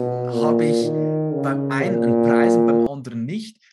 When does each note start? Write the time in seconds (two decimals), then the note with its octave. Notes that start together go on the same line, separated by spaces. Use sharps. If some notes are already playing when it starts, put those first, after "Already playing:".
Already playing: B2
0.33 A#2
0.83 D#3
1.34 C#3
1.85 A#2